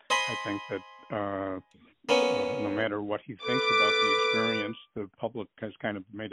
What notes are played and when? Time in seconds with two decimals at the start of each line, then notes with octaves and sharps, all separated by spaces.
0.10 C5 D#5 G#5 B5 C6
2.09 A#3 B3 C#4
3.44 A4 B4 D6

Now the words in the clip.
I think that uh, uh, no matter what he thinks about the experience, the public has kind of made